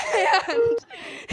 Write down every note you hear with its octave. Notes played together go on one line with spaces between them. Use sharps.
D#5
C#5
A#4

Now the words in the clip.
and,